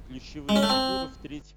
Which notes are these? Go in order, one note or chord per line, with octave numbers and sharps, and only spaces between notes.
G#3
C#4
A3
C4